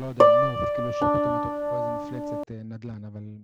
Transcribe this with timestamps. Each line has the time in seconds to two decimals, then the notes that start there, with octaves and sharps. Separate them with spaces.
0.20 D5
1.02 D4